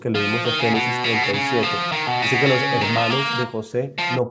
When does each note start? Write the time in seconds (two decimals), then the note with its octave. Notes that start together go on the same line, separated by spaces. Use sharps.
0.15 F3
0.45 D#3
0.60 C#3
0.75 B2
1.04 C#3
1.14 B2
1.23 C#3
1.34 C#3
1.63 F3
1.92 D#3
2.07 B2
2.22 C#3
2.34 B2
2.45 C#3
2.81 D#3
2.95 F3
3.10 A#3
3.98 F3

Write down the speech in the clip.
que leímos de Génesis 37. Dice que los hermanos de José no